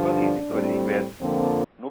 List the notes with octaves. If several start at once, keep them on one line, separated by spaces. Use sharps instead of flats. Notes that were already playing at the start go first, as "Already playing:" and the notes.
Already playing: G2 D3 F3
D4
A2 G3 C4
F2 D3 F3 A#3 C4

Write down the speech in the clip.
fazer isso. Então eles investem no